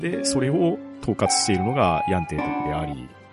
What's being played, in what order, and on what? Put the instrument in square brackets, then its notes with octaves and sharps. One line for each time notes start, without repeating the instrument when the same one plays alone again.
[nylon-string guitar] C#4
[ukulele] E4 C5 G5 [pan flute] F#5
[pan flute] G#5
[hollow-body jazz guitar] D4 [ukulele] F4 C#5 B5 [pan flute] F#5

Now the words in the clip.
で、それを統括しているのがヤン提督であり、